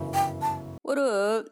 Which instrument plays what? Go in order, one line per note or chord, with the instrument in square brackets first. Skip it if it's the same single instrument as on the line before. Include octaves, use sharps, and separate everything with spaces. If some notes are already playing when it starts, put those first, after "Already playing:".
Already playing: [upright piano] G1 F#2 C#3 E3
[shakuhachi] G5
A5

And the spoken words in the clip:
ஒரு